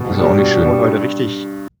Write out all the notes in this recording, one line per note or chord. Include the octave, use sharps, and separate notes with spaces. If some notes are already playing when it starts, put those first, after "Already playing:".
Already playing: B2
G3 D4
B2
G3 D4
G2